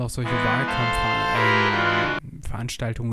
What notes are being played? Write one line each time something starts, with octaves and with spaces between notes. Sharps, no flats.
E3 G#3 B3
A4 C5 F5
E4 F4 G4 G#4 A#4 B4
E3 G#3 D4 F4 F#4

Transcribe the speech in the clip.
auf solche Wahlkampfveranstaltungen